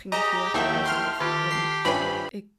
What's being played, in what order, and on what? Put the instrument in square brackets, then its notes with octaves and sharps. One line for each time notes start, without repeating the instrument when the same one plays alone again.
[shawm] G4 [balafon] G#4 G#5 [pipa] D#5 [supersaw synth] A#5
[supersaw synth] D#2 E5 [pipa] A3 A#3 [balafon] E4 F#5 [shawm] G5
[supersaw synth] C6 F6
[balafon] D#3 F4 [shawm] G4 [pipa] A4
[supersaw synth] C7
[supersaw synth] G2 B5 [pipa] C4 C#4 [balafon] F4 B4 E5